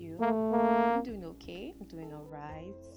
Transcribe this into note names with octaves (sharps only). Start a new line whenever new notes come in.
A3 A#3
A#3